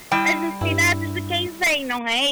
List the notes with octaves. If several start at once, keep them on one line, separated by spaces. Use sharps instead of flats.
G3 E4 D#5 G5 A5
G2 E4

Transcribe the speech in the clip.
as necessidades de quem vem, não é?